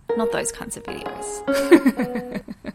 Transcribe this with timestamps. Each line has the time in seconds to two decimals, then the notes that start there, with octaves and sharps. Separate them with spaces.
0.09 A#4
0.88 G#4
1.06 G#4
1.48 C#4
1.97 B3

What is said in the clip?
Not those kinds of videos.